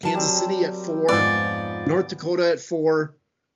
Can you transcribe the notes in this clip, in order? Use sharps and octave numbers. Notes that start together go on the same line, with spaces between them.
F#3 A#4 A5
G3 C4
F2 G#2 F3 B3 D5 G#5